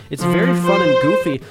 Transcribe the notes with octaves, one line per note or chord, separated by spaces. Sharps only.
F3
C5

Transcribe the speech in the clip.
It's very fun and goofy.